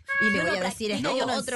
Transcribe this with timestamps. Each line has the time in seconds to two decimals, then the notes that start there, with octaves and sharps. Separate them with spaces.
0.09 C#5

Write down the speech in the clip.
Y le voy a decir esto y uno otro.